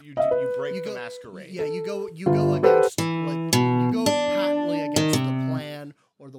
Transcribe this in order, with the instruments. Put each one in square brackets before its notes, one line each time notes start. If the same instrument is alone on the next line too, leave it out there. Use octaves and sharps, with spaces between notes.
[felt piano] D#5 E5
B4
A4
G1 F4
G4 A4 B4 C5 F#5
[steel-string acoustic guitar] E3
B2
D4
D#3
C3